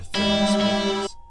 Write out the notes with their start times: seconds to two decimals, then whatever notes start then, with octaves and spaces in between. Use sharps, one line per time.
0.15 G3 G#3 E4
0.61 E4